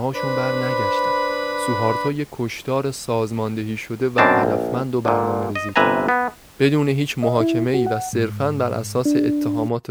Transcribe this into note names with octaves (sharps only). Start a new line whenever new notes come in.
D4 B4 C5 B5
F#2 B2 C4 D4 A5
A#1
A#2 D3
D#5
G1 C3 B4 E5 G#5 A#5
B3
D#5
E4
F#4
F#5
G#2
D4